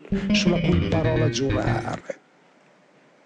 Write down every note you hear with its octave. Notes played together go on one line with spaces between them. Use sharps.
G3
G#3
G3
F3
D#3
F2
G2
G#2
A#2
A#2
G#2
A#2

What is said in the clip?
sulla cui parola giurare.